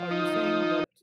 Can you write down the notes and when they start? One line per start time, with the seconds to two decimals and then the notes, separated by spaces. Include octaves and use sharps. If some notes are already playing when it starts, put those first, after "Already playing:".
Already playing: F3
0.11 D#4
0.33 F3